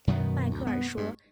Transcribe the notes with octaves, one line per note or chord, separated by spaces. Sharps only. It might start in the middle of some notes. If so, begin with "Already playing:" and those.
F#2 B2 D#3 B3
D2
B3
G2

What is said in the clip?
迈克尔说